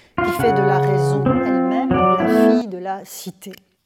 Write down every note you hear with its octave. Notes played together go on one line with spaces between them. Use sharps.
F4
C#3 F#5
C4 F4
F#3 D5
A3 B3 E4